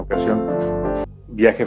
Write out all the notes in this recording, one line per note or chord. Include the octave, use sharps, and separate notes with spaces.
F3 A3 C4 A4 F5
D3 F3 A3 D4
A3 D4 G4 C5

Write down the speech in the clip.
ocasión, viaje